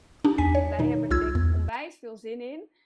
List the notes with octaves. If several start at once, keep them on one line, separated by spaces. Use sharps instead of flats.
D4 D#4 G4
E2 G#5 B6
C#5
B2 D#3 D#4
C2 F4 E6 G#6
E2